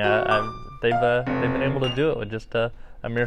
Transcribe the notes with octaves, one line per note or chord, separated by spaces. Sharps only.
F#4
D6
F5
F1
F7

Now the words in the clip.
Uh, I've, they've uh, they've been able to do it with just a, a mere